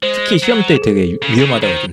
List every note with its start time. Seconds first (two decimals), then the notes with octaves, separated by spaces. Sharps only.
0.03 G#3 C5
0.43 F#3
0.76 G#4
0.82 A4
1.22 C#3
1.39 C#3
1.63 D#3 C5